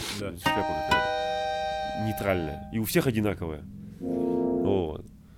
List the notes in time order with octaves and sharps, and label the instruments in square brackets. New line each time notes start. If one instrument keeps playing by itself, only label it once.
[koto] D#4 [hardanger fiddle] D#5 G5
[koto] B4
[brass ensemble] F2 E3 A#3